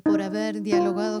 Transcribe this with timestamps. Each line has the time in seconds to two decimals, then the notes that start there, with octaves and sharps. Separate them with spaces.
0.06 D#4
0.72 F4